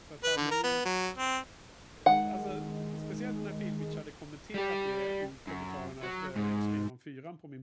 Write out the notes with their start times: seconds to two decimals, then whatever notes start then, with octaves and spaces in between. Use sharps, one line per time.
0.24 B4
0.37 D3
0.51 A#4
0.64 B3
0.85 F#3
1.18 C4
2.06 D#3 G#3 F#5
4.54 G3 G4
5.48 F#2
6.03 F#3
6.36 G#2